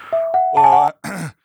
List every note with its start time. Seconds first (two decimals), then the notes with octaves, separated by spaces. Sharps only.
0.13 E5
0.34 F#5
0.57 A5
0.64 G#5
0.73 F#5